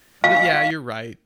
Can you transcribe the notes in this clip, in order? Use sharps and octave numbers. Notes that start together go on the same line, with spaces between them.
F5